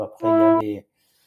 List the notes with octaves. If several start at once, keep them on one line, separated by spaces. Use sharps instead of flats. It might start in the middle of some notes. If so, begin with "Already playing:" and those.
E4